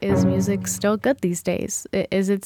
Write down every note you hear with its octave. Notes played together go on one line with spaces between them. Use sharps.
F#2 A2 C3 F#3